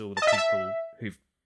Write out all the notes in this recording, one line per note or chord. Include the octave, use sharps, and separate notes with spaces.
A5
D#5
E5
A5
E5